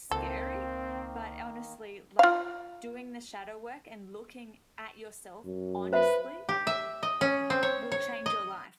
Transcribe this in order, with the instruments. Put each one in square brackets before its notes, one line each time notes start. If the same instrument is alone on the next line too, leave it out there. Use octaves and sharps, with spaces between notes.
[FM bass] C#2 [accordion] D#3 A#3 [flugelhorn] C4 [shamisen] A4
[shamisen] F4 F5
[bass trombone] F#2
[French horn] B4 [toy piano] C5 E5
[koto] G4
E5
D#5
C#4
C4
C#5
C#5
D#5